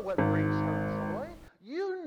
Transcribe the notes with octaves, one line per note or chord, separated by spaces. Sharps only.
G#1 G#2